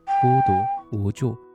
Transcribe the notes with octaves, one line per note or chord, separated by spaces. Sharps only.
G5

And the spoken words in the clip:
孤独、无助。